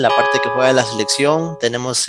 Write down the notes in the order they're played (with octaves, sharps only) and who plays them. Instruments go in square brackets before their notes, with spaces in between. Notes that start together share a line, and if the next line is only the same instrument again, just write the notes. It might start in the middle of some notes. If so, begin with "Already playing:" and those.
[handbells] G#4 C#5 G#5 B5 D6 G#6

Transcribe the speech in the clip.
la parte que juega la selección. Tenemos